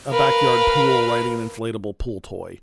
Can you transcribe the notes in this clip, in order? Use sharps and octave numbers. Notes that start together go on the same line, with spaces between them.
A#4 B4 F5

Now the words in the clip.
a backyard pool riding an inflatable pool toy.